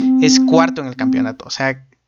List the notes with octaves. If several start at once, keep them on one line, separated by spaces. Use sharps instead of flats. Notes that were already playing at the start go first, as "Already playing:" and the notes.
Already playing: C4
C4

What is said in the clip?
es cuarto en el campeonato. O sea,